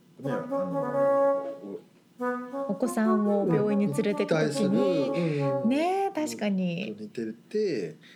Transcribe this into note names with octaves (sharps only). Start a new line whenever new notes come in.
C#4
B3
C#4
C#4
B3
C#4
B3
C#4
F4
F#4
A4
B3
C#4
D4
D4
C#4
C#4
D4
C#4
D4
C#4
C#4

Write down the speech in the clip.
ねあのおお子さんを病院に連れて行く時に、うんねえ確かに似てて